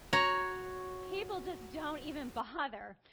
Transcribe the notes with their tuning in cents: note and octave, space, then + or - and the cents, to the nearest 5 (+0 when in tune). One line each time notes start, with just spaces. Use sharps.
F#4 +0 C#5 +0 A#5 +5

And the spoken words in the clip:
People just don't even bother.